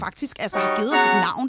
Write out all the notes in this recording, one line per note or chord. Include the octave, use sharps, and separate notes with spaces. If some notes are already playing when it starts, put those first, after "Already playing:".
G3 D#4 F#4 C#5 D#5
B3 C#4 F#4 G#4 A#5